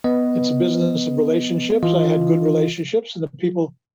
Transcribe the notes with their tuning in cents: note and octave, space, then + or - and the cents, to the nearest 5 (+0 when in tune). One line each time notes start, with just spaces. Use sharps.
B3 +5 B4 -5 D#5 +0
E3 +0 F4 +0 D#5 +0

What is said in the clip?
it's a business of relationships. I had good relationships, and the people